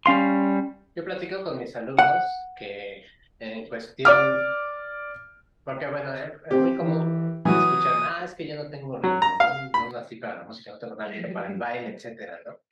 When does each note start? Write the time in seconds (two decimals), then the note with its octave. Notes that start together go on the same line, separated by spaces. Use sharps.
0.06 G3 C#4 F5 C6
1.99 F#5
4.05 D5 D6 F6
6.51 C4 G4
6.81 E3
7.45 E3 F#3 D#6
9.04 F#3
9.22 A#5
9.40 F5
9.74 B5